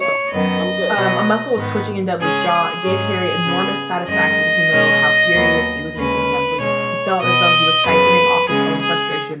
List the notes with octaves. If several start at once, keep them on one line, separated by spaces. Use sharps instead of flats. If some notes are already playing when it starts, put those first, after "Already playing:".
Already playing: C#5
F#2 D#3 F#3 B3 D#5
B2 F#3 B3
G#2 D#3 B3
C#3 G#3 C#4 G#4
G#4
G#2 F#3 C#4
C#3 B3
F#2 D#3 G#3 D#5
B2 G#3 C#4
D#2 D#3 F#3 B3
D#2 C#3 G#3 C#4 B4
B2 G#3 C#4 C#5
B2 B3 D#5
F#2 C#3 B3 B4
C#3 G#3 B3 G#4
G#4